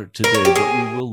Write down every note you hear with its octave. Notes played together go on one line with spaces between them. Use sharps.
A#4
C#5
G4
G#4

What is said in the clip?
it today, but we will